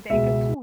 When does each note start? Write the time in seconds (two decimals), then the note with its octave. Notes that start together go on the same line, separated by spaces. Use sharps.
0.10 C#2 B2 E5